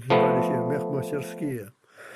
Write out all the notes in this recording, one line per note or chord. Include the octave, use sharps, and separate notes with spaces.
F3 A3 B3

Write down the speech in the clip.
называліся мехмастерскія